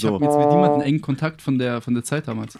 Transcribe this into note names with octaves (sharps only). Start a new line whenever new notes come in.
D3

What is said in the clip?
so- habe jetzt mit niemandem engen Kontakt von der, von der Zeit damals.